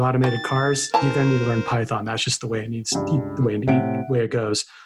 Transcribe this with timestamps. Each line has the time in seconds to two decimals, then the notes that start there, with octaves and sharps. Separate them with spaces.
0.24 D#3 A6
0.94 E3 A#4 C5 A5 A#5
2.92 C#2 G2
3.68 A2 C3 E5 F#5 D7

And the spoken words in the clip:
automated cars, you're going to need to learn Python. That's just the way it needs, the way the way it goes.